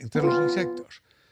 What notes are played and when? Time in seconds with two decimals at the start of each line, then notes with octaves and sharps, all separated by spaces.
0.15 B3
0.23 F4
0.32 B3